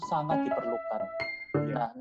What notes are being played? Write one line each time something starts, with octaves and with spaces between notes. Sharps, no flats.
B5
C#4
E5
E5
C7
D3